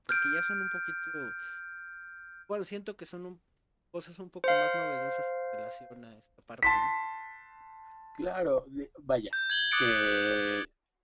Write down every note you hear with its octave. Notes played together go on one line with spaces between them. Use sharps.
F6 G6 D7
C5 F5
A5 C6 B6
G6
G#6 F#7 G7
D6 D#6 F#6 A6 C#7 D7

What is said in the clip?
Porque ya son un poquito, bueno, siento que son un, cosas un poco más novedosas en relación a esta parte, ¿no? Claro, vaya, que